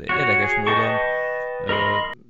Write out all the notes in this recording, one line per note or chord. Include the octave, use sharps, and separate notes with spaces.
F#4 C#5
G#4
B4 D#5 G5 A5 C#6
A#4 D#5 B5 C6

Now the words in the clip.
Érdekes módon ö,